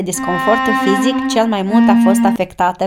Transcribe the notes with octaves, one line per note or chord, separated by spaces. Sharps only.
C4
A#3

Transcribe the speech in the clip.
disconfortul fizic, cel mai mult a fost afectată